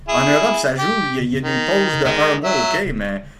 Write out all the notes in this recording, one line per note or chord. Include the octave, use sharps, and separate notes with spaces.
E4 G#4
G4
D#3
D#3 G#3
F#3 E5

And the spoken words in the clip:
En Europe, ça joue. Il y a, il y a des pauses de un mois, OK, mais